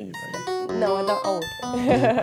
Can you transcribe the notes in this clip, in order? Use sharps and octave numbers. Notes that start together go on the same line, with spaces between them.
A#5
B4
F#4
F#2
G3
C5
D#4
A5
B3
B2